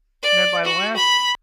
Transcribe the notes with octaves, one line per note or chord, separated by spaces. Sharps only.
D5
F#4
B5